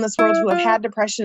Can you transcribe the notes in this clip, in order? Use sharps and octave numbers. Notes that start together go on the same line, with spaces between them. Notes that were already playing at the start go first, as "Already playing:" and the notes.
E4
F4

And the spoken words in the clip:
this world who have had depression